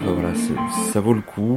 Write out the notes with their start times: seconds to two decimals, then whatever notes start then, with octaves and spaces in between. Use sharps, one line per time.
0.01 D3 E3 A3 C#4 D#4 A4
0.23 A2
0.35 A#3
0.55 G2 G5 C6
0.74 F#3 A3 C4 A4